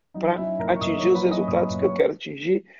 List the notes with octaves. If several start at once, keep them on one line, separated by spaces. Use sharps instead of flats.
F#3 D#4 D#5
C#4 E4 E5
A#2 A#4 A#5
C#6
A#2 D#5 D#6
C#5 C#6
F#3
B4 B5
C#4
D#5 D#6
A#2 D#5 D#6
A#2
C#5 C#6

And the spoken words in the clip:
para atingir os resultados que eu quero atingir,